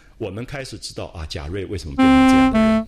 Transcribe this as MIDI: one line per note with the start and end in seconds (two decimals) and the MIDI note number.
1.99 2.47 60
2.54 2.78 57